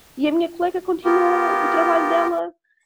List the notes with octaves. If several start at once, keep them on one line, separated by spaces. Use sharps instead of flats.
B3 F4 G4 A#4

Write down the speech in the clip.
e a minha colega continuou o trabalho dela